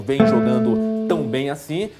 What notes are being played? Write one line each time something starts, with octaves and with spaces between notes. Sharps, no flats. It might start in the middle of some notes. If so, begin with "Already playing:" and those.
A3